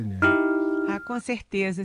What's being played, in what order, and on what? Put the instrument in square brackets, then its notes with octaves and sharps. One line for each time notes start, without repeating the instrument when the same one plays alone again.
[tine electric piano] D#4 E4 G4 [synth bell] F6